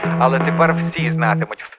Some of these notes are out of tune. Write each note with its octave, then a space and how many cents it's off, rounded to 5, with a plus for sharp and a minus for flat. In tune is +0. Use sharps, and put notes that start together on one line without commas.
E3 +35
E3 -35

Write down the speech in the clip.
Але тепер всі знатимуть в